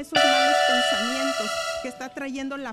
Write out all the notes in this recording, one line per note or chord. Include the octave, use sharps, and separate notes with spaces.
D5 E5 F#5 F6